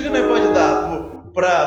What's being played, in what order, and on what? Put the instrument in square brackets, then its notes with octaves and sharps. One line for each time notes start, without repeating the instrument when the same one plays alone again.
[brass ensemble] D#4 F#4 G#4